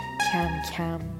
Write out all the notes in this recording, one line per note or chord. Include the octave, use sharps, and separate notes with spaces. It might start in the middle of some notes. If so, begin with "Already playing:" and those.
Already playing: A#5
G#5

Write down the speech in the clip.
کم کم